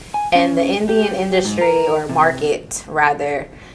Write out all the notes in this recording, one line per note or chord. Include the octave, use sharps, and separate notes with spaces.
G#5
C#4
G4
G#2
A#4
C3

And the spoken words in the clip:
And the Indian industry or market, rather,